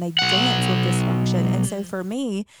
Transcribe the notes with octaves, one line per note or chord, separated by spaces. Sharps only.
B1 F#5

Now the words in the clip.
They dance with dysfunction. And so Mhm. for me,